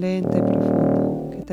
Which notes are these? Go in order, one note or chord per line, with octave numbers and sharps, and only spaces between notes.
D#1